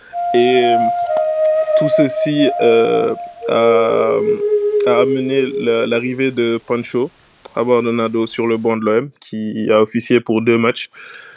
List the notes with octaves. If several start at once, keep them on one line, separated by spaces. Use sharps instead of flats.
F5
F5
D#5
D#5
F5
A#4
G#4